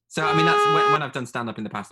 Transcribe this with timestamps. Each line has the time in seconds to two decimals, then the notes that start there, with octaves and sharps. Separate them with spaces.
0.23 G#4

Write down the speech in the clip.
So I mean, that's when, when I've done stand up in the past.